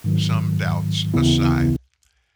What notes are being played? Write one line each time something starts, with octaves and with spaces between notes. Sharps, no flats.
G#2 D#3 F#3
D#2 C#3 E3 B3 E4